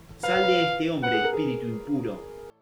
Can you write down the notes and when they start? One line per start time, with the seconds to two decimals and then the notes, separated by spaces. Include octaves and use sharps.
0.23 B4 F5
0.43 B4
1.03 B4 F#5
1.13 G#4
1.24 A#4
1.33 G#4